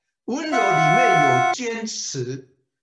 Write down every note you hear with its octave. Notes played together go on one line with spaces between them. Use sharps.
F4 E5 F#5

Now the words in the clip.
温柔里面有坚持，